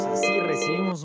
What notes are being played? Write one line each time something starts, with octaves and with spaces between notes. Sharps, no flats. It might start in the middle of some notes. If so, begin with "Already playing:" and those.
Already playing: G3 D4 F4 A4
A#4
A#4